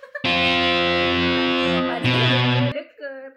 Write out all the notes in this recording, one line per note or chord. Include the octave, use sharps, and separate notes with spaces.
C4 F4
B2